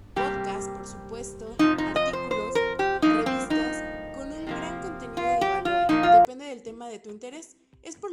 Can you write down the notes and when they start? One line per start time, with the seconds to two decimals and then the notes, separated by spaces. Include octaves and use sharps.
0.16 C3 G3 A#3 G4
1.59 F2 C3 F3 D#4
1.78 D#4
1.96 D#5
2.13 C5
2.31 C5
2.55 A#4
2.79 G4
3.02 G2 F3 A#3 D#4
3.26 C4
3.50 D#4
4.47 C3 F3 A#3
5.17 F4
5.41 G4
5.65 F4
5.89 A#2 F3 A#3 D#4
6.03 F4